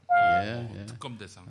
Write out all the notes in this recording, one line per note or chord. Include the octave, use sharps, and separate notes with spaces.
F5